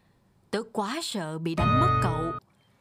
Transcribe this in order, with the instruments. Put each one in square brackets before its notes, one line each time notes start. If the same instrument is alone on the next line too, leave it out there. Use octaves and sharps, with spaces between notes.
[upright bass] G1 B2 [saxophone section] D3 D#5